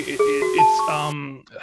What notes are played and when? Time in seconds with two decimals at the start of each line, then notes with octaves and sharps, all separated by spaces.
0.19 G#4
0.42 F#4
0.58 A5
0.79 C#6